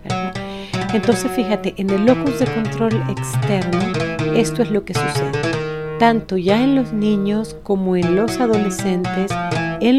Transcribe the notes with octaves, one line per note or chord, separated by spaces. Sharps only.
F#3
G3
F#3
G3
F#3
G3
F#3
F3
E3
D#3
C#3
D3
C#3
C3
C3
C3
C#3
G3
F3
F#3
D#3
E3
D#3
D3
C#3
D3
E3
D#3
D#3
E3
F#3
F#3
G3
F#3
F3
D#3
E3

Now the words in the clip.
¿verdad? Entonces fíjate, en el locus de control externo, esto es lo que sucede. Tanto ya en los niños como en los adolescentes, en